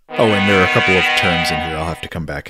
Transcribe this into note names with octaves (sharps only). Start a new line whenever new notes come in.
D#3 B3